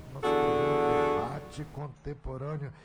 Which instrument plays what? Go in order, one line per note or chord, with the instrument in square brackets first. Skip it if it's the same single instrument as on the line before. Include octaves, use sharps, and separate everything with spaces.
[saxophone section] E2 D3 F#4 G#4 A4